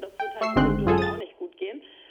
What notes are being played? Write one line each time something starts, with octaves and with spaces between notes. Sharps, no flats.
G5
A3 C#6 E6 C7
G#1 D3 G#3 C4 C6 F#6
F#2 F4 G#4 A4
D#6 A6